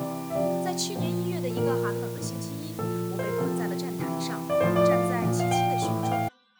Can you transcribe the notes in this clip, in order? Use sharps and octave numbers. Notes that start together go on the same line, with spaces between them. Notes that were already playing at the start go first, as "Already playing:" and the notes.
Already playing: C3 E3 D5
E5
C3 F3 D5
A#2 F3 C5
A4
A#2 F3 A#4
A2 E3
A#2 F3 A4
C5
A#4
C3 F3 A4
C3 E3
D5
A2 F3 C5
D5
F5
A#2 F3
F5
G5
A2 E3
G5
F5